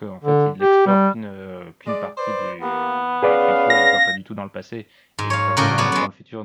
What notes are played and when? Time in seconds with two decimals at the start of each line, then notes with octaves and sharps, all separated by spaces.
0.24 D3
0.62 G4
0.87 G3
1.86 G#3 D5
2.18 B4 C5 D5
2.61 A#3 B3 G4
3.23 C#4 G#4 B4 D5 F5
3.70 A#6
5.19 G#2
5.30 C#5 F5
5.57 A2 C#3 F#4 A#4 D5 G5
5.78 F#3 B3 F#4 D5
5.92 G#3 B3